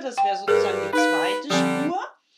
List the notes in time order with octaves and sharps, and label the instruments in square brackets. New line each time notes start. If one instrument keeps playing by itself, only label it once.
[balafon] G5
[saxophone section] G2 G3 [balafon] G#4 A#4 B4
[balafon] D#4 F5 [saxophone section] B4
[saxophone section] D3 G3 [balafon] F3 C4